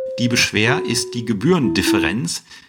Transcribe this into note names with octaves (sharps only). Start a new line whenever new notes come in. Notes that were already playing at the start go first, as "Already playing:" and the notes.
Already playing: C5
F#4
E4
E4